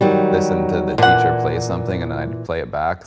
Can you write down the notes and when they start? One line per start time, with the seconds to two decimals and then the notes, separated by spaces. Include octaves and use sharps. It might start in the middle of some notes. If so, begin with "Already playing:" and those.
0.01 D#3 F#3 G3
0.98 A#2 D3 E3 F#5